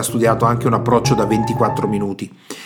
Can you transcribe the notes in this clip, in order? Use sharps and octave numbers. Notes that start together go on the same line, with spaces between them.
A#2
C2
C2
A#2
A#2
C2
C2 G#5
A#2 A5
A#2 G#5
A5
C2 G#5
G1 A5
G#5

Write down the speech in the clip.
ha studiato anche un approccio da 24 minuti.